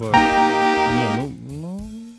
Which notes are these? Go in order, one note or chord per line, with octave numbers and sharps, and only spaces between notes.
A#3 D#4 G4 G5 A#5